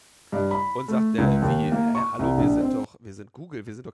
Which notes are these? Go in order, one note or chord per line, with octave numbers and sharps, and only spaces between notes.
G2
B5
A3
C#2
D#2
A#3
C#6
C2
A#1
C4